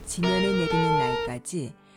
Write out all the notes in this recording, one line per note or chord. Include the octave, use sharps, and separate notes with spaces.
C3 A#4
A4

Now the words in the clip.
지면에 내리는 날까지